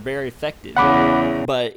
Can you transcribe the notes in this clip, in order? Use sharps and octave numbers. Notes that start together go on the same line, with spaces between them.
E2 C#3 F#5 B5 D6